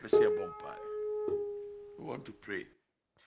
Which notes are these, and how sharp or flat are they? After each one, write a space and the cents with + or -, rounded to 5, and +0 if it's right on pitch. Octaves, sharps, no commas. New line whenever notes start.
G#4 +30
G#4 -25